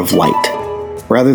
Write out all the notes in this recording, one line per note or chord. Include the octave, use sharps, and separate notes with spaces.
D5
B5
A5
D5
G#4